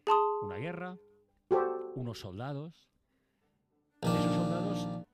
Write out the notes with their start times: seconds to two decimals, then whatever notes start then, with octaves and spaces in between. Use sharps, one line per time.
0.07 G#4 A5 C6 D#6
1.51 F#4 G4 A4 C5
4.03 A#1 D#3 D4